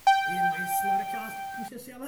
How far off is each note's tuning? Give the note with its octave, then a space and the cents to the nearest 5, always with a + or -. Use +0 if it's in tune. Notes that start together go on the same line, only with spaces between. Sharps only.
G5 -5